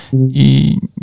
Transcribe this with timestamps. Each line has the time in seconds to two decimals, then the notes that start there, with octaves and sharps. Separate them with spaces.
0.13 C3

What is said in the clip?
i